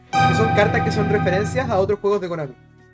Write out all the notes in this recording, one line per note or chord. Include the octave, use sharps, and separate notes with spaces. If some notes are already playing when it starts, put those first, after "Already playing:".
D#1 F#2 A2 E3 B3 G5 D#6